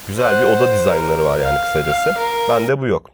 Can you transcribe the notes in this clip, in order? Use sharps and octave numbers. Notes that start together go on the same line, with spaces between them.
C5 F#5
C5
A#4
F5
F5
A#4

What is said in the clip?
Güzel bir oda dizaynları var yani kısacası. Bende bu yok.